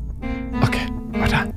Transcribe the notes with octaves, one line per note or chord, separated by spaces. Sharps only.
A#3 C4
A3 B3
G#3 A#3